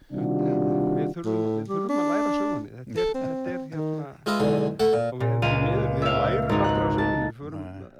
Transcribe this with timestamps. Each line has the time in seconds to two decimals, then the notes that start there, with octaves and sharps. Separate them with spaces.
0.13 C3 D#3 G3 D4 F4 F#4
1.25 A2
1.68 G3
1.89 D4
2.97 A4
3.14 C4
3.75 D#3
4.26 G#3 F4 B4 D#5 E5
4.40 B1 E2 D3 G#3
4.80 A3 A4 E5 F#5
4.93 A#2
5.20 A#2
5.42 C#2 F5 D#7
6.02 E5 F5
6.49 G#1 D#4
6.64 F#6
6.98 A5